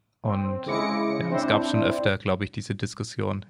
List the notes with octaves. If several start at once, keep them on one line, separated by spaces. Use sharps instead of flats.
C4
C#3 G#3 E4 D6 A#6 C#7
C4 D4 E4 C5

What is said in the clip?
und Ja, es gab schon öfter, glaube ich, diese Diskussion.